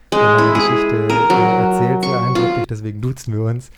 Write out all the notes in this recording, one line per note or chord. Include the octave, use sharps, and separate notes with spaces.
G#3
E4
G#4
A#4
F#3
C#6
F4